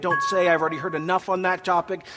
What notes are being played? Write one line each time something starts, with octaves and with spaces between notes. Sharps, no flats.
C#6 G#6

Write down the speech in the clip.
Don't say, I've already heard enough on that topic.